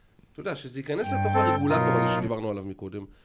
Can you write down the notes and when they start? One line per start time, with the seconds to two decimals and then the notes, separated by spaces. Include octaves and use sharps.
1.02 G2 G5
1.34 C4 A4
1.70 B2 F#3 D#4 F4 A#4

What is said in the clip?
אתה יודע, שזה ייכנס לתוך הרגולטור הזה שדיברנו עליו מקודם,